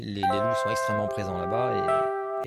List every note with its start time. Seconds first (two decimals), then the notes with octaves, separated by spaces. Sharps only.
0.23 G5
0.30 C5 E5
1.09 G4
1.88 E5